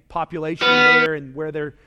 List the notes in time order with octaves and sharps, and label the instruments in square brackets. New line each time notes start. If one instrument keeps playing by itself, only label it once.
[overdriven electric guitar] B3 [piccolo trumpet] F6